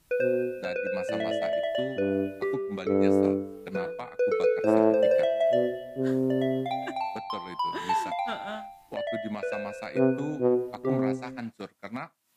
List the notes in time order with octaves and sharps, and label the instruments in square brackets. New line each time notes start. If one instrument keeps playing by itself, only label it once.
[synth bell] B4
[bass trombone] B2 [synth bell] C5
[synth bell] C5
B4
C5
[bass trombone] A2 [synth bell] D5
[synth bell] E5
D5
E5
D5
E5
D5
[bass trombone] G2 [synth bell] B4
[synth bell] G4
[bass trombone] G2 [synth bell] A4
[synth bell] B4
B4
A4
B4
[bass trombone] A2 [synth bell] C5
[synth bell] C5
D5
C5
E5
E5
[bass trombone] B2 [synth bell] D5
[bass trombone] C3
[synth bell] D5
E5
F5
G5
G5
A5
C6
B5
A5
F5
G5
D5
E5
B4
C5
[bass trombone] C3 [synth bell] B4
[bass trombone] B2
[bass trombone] C3 [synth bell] G4